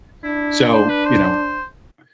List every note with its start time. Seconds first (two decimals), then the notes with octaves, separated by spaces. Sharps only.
0.24 D4 E4
0.73 C5
0.89 B4
1.05 C5